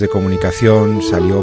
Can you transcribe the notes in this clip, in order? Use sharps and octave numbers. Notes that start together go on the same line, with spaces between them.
A4
A4
E4
G#4
F#4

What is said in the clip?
de comunicación, salió